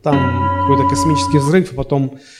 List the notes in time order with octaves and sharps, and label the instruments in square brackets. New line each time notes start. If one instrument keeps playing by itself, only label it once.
[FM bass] F#2 [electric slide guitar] C#4 [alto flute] B5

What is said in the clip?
Там какой-то космический взрыв, а потом